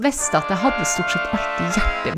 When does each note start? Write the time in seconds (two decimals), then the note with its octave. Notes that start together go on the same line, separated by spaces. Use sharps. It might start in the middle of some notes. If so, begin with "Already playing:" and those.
0.18 G#3 D4 F4 D5
0.56 F5
0.94 A3 D4 F4
1.31 E5
1.68 G#3 C4 E4 F5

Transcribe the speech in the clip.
visste jeg at jeg hadde stort sett alltid hjertet